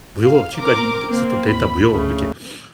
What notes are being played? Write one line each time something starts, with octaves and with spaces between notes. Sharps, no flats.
F5
C4 A#4 D6
A#3 C4
D#2 B5
D2 C#3 A3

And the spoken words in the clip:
무효, 지금까지 있었던 데이터 무효, 이렇게